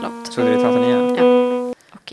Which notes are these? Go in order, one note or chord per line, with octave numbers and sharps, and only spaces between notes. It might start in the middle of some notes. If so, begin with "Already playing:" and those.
Already playing: A#3
B3
B3